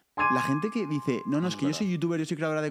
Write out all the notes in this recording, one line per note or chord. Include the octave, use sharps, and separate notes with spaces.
G#5 C6 D6 G#6 D#7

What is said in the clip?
la gente que dice, no, no, es, que yo soy youtuber, yo soy creadora de